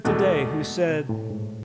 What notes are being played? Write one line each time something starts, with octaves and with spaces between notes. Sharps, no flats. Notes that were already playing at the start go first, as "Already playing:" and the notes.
E2 B2 G#3 A3
B2
A2
G#2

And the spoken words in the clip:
today who said